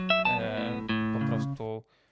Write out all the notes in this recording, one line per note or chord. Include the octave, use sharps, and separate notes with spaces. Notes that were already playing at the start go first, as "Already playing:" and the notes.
Already playing: F#3
E5
B3 A5
A2
A2
C#3